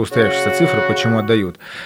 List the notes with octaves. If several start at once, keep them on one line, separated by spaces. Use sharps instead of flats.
C#3 F#4